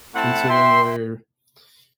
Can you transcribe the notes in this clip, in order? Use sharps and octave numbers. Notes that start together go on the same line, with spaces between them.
A3 C4 E4 F#5 A5
E5 G5 C6